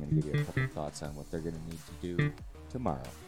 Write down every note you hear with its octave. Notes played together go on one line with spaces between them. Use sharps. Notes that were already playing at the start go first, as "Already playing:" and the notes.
D#3
D3
C3
D3